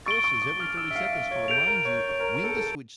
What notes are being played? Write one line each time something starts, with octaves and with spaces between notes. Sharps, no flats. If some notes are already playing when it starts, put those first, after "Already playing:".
C#6 A6 D7 G7
C#6
D6
F6
E6
E5
F5
E5
C#5
A4 G6 D7 F7
A#4
C#5
C#5
A#4
A4
A4